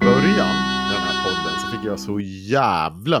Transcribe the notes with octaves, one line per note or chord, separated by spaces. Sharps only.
C2 F#4 B6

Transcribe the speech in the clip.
början med den här podden så fick jag så jävla